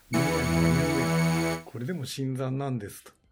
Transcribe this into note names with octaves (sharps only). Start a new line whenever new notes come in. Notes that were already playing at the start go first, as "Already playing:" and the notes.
E2 E3 C#7